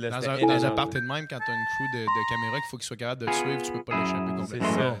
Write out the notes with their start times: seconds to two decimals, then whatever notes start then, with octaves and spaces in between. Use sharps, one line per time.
0.41 E4 A4 G#5
0.96 G6
1.41 A5
2.07 A#5 C6
3.27 B3 F4 G#4 G#5
3.91 F#2 E4 G#4
4.60 F#2 E3 G#3 A3 C6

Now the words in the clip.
là. Dans un, dans un party là. de même, quand t'as une crew de, de caméras qu'il faut qu'ils soient capables de te suivre, tu peux pas l'échapper C'est complètement. ça.